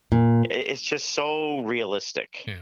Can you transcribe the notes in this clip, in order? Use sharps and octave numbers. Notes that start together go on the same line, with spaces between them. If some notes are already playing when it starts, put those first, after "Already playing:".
A#2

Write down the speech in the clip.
it's just so realistic, Yeah.